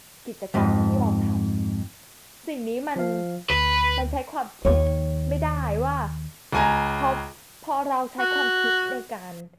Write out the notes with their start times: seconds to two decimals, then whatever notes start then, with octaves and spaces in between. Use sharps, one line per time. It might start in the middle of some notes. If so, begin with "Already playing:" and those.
0.54 F2 G#2
2.96 F3 F5
3.50 D2 B4
4.65 D#2 C#5
6.52 C#2 G#5 A#5
8.19 F#4